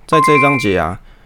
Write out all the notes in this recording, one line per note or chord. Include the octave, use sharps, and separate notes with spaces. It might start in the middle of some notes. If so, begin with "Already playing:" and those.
C6
C7
D7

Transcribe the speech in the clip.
在这一章节啊，